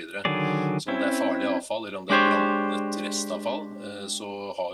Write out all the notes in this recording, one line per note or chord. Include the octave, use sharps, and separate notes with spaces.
D3 D#3 F#3 G#4 D5
C4 C#4 E4
G#3 D4 G4 C5 C#5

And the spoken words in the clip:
videre. så om det er farlig avfall eller om det er blandet restavfall, eh, så har